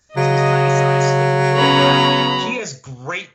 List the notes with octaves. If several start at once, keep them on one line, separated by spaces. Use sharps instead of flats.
C#3 F#3 D#5
B3 C#4 C#5 A#5 B5